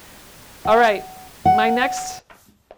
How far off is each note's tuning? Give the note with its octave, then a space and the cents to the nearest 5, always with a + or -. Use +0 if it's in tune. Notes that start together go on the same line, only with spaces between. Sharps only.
F#5 +20
F#5 +5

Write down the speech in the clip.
All right, my next